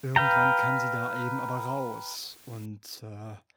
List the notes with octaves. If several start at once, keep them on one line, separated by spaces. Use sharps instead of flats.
B4 F5 G5 A#5